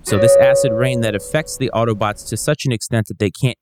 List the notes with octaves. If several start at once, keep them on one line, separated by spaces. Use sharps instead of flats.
F#4 G#4 B4 C#5 D5